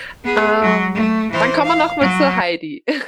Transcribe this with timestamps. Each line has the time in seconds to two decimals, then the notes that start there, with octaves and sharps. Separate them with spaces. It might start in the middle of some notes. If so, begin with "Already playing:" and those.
0.24 B3 G#4
0.61 F#3
0.94 A3
1.32 E3 C5
1.64 F5
2.00 F#3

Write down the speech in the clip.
Ähm, dann kommen wir nochmal zur Heidi.